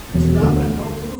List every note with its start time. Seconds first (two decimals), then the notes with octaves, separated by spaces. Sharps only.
0.14 E1
0.39 D2 D3 A3